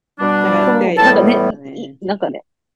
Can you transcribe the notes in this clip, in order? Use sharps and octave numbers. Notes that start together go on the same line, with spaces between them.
B2 G3 D4
A2 E3 G3 B3 A5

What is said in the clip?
だから、そう、でなんかねねいなんかね、